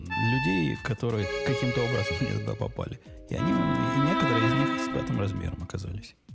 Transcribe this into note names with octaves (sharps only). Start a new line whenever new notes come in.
A5
G#4 C#5 G#5 C#7
C4 E4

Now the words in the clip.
людей, которые каким-то образом мне туда попали. И они, и некоторые из них с пятым размером оказались.